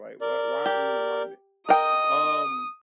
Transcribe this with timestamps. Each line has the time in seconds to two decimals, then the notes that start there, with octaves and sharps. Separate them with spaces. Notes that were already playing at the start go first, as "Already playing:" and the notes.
0.21 A#4 D5
0.66 G4
1.69 A#4 D#5 G5 D#6